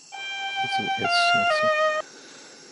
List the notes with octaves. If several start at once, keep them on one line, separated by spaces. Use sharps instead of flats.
G5
F5
D#5